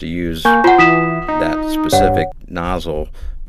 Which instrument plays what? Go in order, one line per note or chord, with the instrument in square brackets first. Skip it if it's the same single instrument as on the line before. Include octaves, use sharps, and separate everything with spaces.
[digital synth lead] A#3 [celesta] G#5 C#6 G6
[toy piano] F4 F#5 [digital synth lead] C5
[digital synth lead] E3 [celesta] D#6 B6 E7
[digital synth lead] D#4
[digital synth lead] G2 [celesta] C#5 F#5